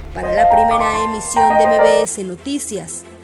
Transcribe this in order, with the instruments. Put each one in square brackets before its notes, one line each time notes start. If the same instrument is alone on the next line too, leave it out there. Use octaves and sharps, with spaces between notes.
[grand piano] C5 D#5
F5 A5
G5 A#5
D6
A5 C6
A5 C6
G5 A#5
D#5 G5
C5 D#5
A#4 D5